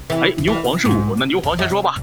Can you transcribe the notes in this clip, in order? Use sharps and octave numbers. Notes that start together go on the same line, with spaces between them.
E3
E3
G#2
F#2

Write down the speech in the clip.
哎，牛黄是五，那牛黄先说吧。